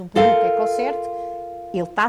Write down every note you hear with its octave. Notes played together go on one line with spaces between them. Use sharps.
F4 A4 A#4 F5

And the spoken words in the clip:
um produto EcoCert, ele está